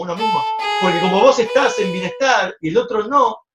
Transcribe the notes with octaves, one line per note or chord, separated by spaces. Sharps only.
A4
G#4
B4